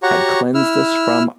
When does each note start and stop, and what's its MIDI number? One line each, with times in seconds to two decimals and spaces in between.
0.03 0.40 66
0.03 0.40 67
0.03 0.40 73
0.03 0.40 78
0.03 0.40 82
0.03 0.40 85
0.55 1.23 64
0.55 1.23 88
0.55 1.23 89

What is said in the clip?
had cleansed us from